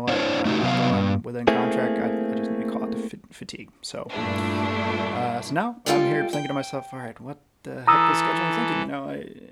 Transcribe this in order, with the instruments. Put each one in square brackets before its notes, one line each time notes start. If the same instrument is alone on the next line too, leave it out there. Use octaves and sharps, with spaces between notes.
[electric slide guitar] D4 E4 C5 C#5
A3 D#4 F#4 G4
C3 F#3 B3 A#4 F5
G2
[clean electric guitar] A3 A#3 C4 E4 G#4
[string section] G2 A#2 A3 D4 E4
[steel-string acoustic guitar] G3 G#3 F4 A4 F5 G5
G5
[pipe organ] E3 A4 [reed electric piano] A#5 D#6 E6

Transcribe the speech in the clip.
what? I, although I'm within contract, I, I just need to call it fatigue. So. Uh, so now I'm here thinking to myself, all right, what the heck was scheduling thinking? You know, I,